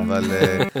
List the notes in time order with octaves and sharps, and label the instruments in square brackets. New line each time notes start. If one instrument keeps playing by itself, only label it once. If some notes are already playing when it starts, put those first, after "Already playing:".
Already playing: [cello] A3
G3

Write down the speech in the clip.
אבל אה,